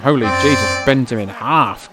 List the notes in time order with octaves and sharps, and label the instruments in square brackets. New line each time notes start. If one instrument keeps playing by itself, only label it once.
[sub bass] F#2 [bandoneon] C4 [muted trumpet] D5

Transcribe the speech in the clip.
Holy Jesus, bends him in half.